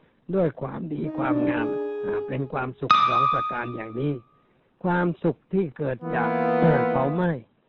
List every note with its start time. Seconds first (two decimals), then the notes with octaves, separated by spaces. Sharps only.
1.04 D#4
1.27 D4
1.58 G#4
2.91 D6 D#6
6.02 E3 A#3 B3 E4 F4